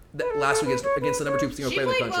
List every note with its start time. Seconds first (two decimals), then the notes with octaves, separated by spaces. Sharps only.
0.20 B4
0.30 A4
0.48 A4
0.65 B4
0.83 C#5
1.01 B4
1.25 C#5